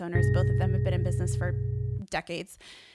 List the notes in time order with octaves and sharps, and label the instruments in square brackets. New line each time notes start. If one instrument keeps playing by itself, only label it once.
[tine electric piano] B1 G2 B2 G#4 A#6